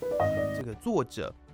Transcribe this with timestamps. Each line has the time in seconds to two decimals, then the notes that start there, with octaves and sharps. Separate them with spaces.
0.02 B4
0.11 D5
0.19 G#1 D#5
0.37 D5